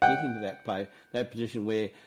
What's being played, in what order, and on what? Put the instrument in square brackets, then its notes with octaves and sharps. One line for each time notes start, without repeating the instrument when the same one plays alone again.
[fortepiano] F#5 G5